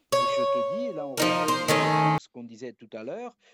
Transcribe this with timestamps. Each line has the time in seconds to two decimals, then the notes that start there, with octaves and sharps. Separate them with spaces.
0.12 C#5
1.17 F3 D#4 A#4
1.48 C5
1.68 D#3 A3 C#4